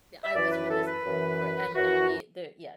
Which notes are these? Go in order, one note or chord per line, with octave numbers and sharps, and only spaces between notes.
E5
F#2 E3 D5
B4
A4
B4
F#2 E3
F#2 E3 F#4